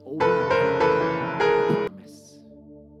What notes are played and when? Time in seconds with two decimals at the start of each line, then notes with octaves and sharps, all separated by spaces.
0.20 F1 A4 B4
0.41 F1
0.50 A#4 C5
0.60 C#3
0.80 E3 A4 B4
1.01 E3
1.21 F1
1.40 G#4 A#4